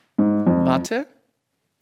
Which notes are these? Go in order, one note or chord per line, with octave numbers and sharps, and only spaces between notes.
G#2
F2